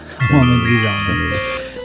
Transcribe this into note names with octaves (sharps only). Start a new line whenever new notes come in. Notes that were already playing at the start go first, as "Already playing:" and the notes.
C#6 F6 A6 B6 C7 E7
D6 D#6 D7 G7
G#6 A#6 C7 D7 D#7
F#7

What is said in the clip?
um homem de visão. É?